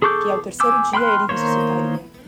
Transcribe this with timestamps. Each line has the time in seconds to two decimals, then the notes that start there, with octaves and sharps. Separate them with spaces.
0.02 G#4 A4 C#6 D6 G6
0.60 G#5 D6 E6 G6
0.93 G5 B5 C6 F6 F#6
1.29 D#3 A#3 C5 C#5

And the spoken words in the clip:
que ao terceiro dia ele ressuscitaria.